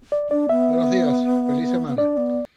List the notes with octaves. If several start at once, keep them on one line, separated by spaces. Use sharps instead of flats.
D5
D4 D5
B3 E5
B3
D4 D5
B3